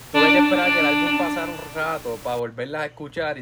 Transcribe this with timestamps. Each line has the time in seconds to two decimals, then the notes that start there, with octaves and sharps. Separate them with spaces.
0.15 D4
0.57 D4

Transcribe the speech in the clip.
Tuve que esperar a que el álbum pasara un rato para volverlas a escuchar y